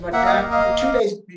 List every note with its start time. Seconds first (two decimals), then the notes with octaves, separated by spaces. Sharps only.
0.13 A#3 E5 F#5
0.26 D#5 F5
0.39 A#3
0.51 D#5 F5
0.65 A#3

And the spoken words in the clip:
my dad. Two days